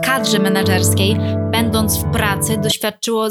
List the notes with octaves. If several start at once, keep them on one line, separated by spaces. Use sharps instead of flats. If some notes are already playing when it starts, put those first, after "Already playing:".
Already playing: E3
A3 D4
G2
E3 G3
E2
D3 G3 B3
E3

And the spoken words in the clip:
kadrze menedżerskiej, będąc w pracy, doświadczyło